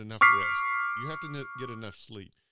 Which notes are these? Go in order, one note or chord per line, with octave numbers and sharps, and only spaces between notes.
C#6 D6 F6 B6 C7